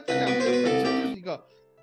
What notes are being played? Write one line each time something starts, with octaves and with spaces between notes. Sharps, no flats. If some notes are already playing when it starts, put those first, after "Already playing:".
C2 B4
B2 B4
C5
B2
B4
C2 A4
C2 G4